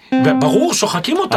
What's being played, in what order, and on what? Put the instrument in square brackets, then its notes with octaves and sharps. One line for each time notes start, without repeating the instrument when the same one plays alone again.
[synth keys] C4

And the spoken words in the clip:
ברור, שוחקים אותם.